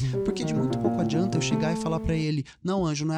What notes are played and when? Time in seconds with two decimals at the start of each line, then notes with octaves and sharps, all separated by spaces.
0.13 G3
0.27 F#3
0.42 D#3
0.56 C3
0.70 A#2
0.84 A#2
0.99 A2
1.13 A#2
1.32 C3
1.51 A3